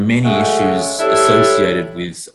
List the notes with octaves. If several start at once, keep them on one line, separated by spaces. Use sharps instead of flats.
C#3 F#3 G#3 A3
G3 D4 E4 A4 C#5 E5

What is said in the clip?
many issues associated with